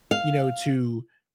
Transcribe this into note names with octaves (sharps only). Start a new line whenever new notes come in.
F5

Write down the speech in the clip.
you know, to